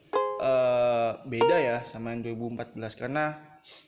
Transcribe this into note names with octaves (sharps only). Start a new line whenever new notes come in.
G#4 C5
A#4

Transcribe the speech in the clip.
eh, beda ya sama yang 2014 karena